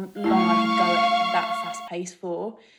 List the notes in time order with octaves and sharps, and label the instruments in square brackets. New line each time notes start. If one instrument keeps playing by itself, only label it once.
[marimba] G3 A3 E4 [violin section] F5 C#6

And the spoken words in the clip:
long I could go at that fast pace for,